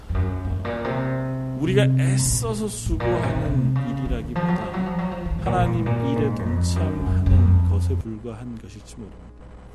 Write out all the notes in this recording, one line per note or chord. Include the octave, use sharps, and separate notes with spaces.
F2
F#2
G#2
A#2
C3
C3
G#2
A#2
G#2
A#2
G#2
C3
A#2
C3
C#3
D#3
F3
F#3
F3
F#3
F3
F#3
F3
D#3
G#2
A#2
A#2
G#2
G#2
A#2
G#2
F#2
F2
F#2
G#2
F#2
F#2
F2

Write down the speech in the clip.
어, 우리가 애써서 수고하는 일이라기보다 하나님 일에 동참하는 것에 불과한 것일지 모릅니다.